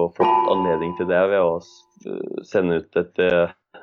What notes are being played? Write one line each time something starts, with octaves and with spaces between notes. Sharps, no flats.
F4 G#5 A5 B5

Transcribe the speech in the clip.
fått anledning til det ved å sende ut et